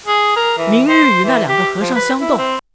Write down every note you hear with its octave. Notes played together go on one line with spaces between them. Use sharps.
G#4
A#4
E3
C5
E3
G4
F3
B4
E4
C4